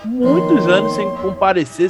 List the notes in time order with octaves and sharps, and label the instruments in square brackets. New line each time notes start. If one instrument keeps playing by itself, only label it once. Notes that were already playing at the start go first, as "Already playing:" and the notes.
[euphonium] D#3 [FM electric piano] F3 A#3 B3 [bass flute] C#5 [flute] C6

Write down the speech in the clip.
muitos anos sem comparecer,